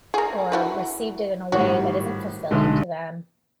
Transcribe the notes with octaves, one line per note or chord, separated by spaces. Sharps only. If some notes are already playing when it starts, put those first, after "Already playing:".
G#4 A#4
E4 F#4 B4
G#1 A2 G3 F#4
B1 D3 G#3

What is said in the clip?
or received it in a way that isn't fulfilling to them.